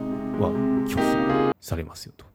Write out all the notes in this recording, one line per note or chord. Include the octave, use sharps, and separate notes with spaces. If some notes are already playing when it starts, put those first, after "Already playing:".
Already playing: C3 G#3 D#4
C3
G#3
C3
C3
A#3 D#4 G4
C#3
F4 G#4